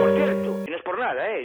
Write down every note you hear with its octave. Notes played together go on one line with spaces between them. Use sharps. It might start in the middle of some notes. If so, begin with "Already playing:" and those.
Already playing: G3 A#4 C#5